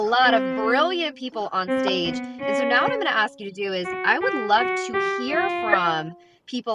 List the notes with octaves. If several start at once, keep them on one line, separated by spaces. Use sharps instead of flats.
C4
C4
B3
C#4
F#4
G4
F#4
G4
F4